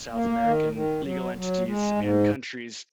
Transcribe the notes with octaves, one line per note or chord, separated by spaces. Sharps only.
A#3
D#3
D#3
F#3
F#3
G#3
G#2